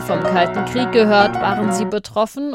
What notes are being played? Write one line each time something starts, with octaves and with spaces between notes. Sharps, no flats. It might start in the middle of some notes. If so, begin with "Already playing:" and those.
Already playing: B1
D5
F#3
D#5
B1
E5
B1 F#5
F#3 F#5
B1
A#2 G5
F#5
B1
F#5
F#3
F5